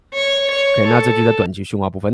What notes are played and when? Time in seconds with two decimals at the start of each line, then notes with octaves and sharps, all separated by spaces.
0.14 C#5
0.50 C#5
0.87 A4